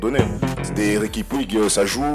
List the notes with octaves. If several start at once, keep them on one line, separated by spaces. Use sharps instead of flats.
F2 G#2 B2 E3
C3 F3 C4
F1 C#3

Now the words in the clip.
donné. C'est des Ricky Puig, euh, ça joue.